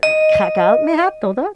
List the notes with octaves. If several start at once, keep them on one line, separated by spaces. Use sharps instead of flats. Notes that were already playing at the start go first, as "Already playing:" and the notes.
D#5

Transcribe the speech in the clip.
kein Geld mehr hat, oder?